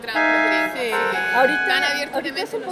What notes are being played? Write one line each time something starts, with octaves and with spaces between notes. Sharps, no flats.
D#4 E5 F5 G#5
A4 A#4 C5 F#5
F#5 G#5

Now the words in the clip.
Trump los gringos. Sí. así que Ahorita, ahorita es un son.